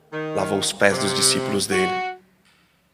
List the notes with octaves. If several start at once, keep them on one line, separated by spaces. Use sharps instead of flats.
D#3
C3
F#4